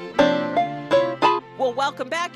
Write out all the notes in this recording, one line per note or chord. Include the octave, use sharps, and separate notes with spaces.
F3 C4 D4 C#5
F5
E4 F4 C#5
F4 G#4 G#5 A5 B5